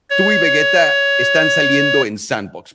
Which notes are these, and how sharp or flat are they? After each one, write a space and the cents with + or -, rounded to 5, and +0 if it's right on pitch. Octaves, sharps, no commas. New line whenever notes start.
C#5 +15